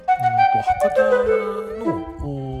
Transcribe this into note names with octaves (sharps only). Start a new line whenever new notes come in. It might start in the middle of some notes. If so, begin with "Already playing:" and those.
F#5
F#5
G5
F#5
D5
C5
B4
A4
E4